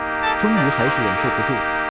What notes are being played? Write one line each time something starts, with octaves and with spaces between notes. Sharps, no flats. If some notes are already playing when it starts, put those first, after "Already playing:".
Already playing: A#3 D#4 G4
A4 A5
D4 D5
C4 C5
A4